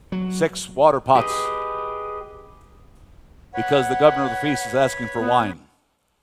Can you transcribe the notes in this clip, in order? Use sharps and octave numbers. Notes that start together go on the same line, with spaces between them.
F#3
G4 G#4 B4 D#5
B4 C#5 F#5
B3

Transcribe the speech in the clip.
six water pots because the governor of the feast is asking for wine.